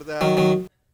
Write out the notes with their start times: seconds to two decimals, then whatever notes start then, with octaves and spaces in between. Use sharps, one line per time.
0.21 D#3 F#3
0.37 D#3 F#3